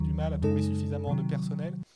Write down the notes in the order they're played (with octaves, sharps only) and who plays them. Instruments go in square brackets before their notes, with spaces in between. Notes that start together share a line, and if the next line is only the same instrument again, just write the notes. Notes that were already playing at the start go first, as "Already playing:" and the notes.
Already playing: [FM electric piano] D#2 D#3 F#3
F#2 C#3 G#3 D#4 A4
C3 D#3 F#3